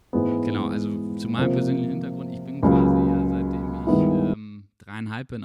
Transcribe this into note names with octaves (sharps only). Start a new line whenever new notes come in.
G#2 E3 G#3 B3
C3 F3 A#3
C#2 C#3 F#3 A#3
G2 D#3 G#3 B3 E4